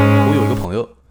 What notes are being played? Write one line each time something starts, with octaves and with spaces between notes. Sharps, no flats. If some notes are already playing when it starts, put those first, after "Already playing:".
Already playing: G#2 G#3 C#4